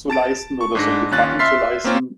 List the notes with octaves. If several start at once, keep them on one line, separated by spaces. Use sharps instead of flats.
A5 A6 D7
C#6
G#2 D4 A#6
D#2 C#4 F4 F#6 A6
E5 C6 F6 A6 B6 C7
A#3 C4 C#4 F4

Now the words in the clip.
so leisten oder solche Fahrten zu leisten,